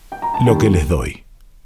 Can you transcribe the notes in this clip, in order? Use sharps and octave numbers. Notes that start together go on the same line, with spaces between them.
G5
A#5
A5
D#3 G3 A#3 G5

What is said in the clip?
lo que les doy.